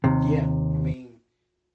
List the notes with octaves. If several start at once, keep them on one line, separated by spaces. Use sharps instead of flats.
D#2 C3